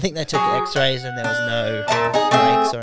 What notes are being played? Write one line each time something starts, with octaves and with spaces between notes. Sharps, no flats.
F#3 G#4
F#5
D4
A#2 A#3 E5 A5
D#4 G#4
A3 C4 G#4 E5